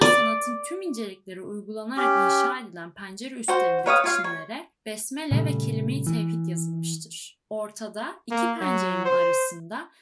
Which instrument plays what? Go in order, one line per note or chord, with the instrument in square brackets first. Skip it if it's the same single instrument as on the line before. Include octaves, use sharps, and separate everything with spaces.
[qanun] D5
[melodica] C#4 G4
[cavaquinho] F#4 C5
B4 C#5 F5 D#6
F4 C#5 F5
C#5
[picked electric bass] A#2 C#3 G3 A3
E3
[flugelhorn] A#3
F#3
C5